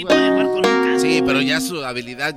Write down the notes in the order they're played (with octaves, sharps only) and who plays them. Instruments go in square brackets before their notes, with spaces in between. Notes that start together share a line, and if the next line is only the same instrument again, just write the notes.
[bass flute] C#4 [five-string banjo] D#4 D#5 [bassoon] F#4
[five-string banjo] A#3 A#4 [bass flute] C4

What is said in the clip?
jugadores. puede jugar con un casco. Sí, pero ya su habilidad